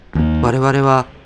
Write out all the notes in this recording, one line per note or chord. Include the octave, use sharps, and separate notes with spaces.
D#2